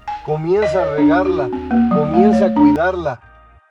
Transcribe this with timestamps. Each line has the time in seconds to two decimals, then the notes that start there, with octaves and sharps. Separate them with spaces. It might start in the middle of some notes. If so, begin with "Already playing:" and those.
0.08 G#5
0.62 D#5
0.79 C#5
0.98 D4
1.25 F#4
1.53 C4
1.71 A#3
1.91 F#3
2.14 A3
2.33 C#5
2.56 D4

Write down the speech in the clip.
comienza a regarla, comienza a cuidarla,